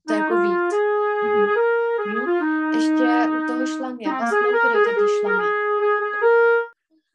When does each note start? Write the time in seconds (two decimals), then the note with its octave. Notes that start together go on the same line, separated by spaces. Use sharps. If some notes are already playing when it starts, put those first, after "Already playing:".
0.08 D#4
0.30 F4
0.72 G#4
1.47 G#4
1.56 A#4
1.99 G#4
2.13 G#4
2.27 F4
2.41 D#4
4.06 D#4
4.11 C4
4.21 A#3
4.32 G#4
4.42 G#4
4.53 A#4
4.74 G#4
4.86 A#4
4.97 G#4
5.26 A#4
5.38 G#4
5.81 G#4
6.01 G#4
6.22 A#4